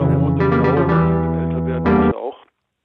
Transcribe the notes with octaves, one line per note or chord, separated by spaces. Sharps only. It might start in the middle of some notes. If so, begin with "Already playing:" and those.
Already playing: F2 C#3 E3
G3
G3 A#3
G3
F3
E2 E3 G3
E2 D3 G3 A#3